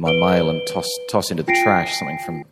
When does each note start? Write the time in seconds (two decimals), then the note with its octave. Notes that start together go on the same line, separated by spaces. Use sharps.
0.06 B4 D7 G7
1.48 F4 G5 G#5 A#6 C7 D7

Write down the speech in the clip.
my mail and toss toss into the trash, something from